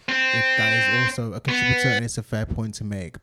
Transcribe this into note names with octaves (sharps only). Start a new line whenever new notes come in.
C4
B3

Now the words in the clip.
it that is also a contributor and it's a fair point to make.